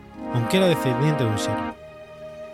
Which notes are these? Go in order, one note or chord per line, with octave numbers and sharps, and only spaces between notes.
A#3 C4 D#4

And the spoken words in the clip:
aunque era descendiente de un siervo.